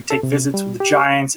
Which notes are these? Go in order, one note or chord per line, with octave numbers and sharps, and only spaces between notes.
A4
C3
G3
G4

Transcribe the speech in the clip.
to take visits with the Giants